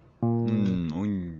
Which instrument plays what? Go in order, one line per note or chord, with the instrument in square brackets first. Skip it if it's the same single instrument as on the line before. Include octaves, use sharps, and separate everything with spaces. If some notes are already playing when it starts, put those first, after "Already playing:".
[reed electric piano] A#2